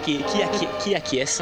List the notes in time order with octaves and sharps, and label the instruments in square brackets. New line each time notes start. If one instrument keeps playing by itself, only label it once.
[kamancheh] G#3 C4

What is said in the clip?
qui, qui, acqui- qui acquiesce.